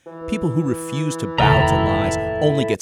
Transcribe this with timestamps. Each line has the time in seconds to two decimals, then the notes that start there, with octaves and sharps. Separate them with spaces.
0.06 E3
1.38 F1 D#2 A2 C#3 E4 A4 A#5